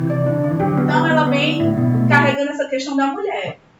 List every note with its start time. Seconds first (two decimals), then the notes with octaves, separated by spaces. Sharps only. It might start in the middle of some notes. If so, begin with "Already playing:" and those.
Already playing: C3 E3
0.10 D5
0.26 D3 D4
0.44 D4
0.51 E3
0.60 D3 F#3 G4
0.78 B3
0.94 B3
1.10 B3
1.27 B3
1.43 D4
1.60 A2 E4
1.77 B2 E4
1.94 A3
2.11 G4